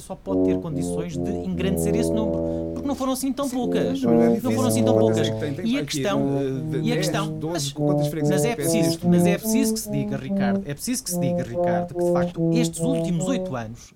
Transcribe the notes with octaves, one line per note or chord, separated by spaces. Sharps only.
F#2
F2
F2
E2
F2
A#2
A2
C#3
D#3
D3
D3
E3
F3
A3
G#3
G3
F3
F3
F3
E3
E3
F#3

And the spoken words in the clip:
só pode ter condições de engrandecer esse número, porque não foram assim tão Sim, poucas. Não, é difícil, não foram assim tão poucas. É tem? Tem e, a questão, uh, de, e a 10, questão, 12, mas, quantas freguesias mas é preciso, mas é preciso que se diga, Ricardo, é preciso que se diga, Ricardo, que de facto estes últimos oito anos